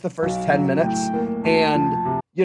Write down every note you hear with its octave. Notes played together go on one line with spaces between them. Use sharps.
B1 F5
F#3
A2 G5
A#3
D2 A5
F3
C3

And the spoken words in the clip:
the first 10 minutes and, you